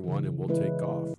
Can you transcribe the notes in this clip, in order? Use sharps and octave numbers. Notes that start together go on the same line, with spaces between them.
C#3 E3
E3 G#3 C#4 E4 B4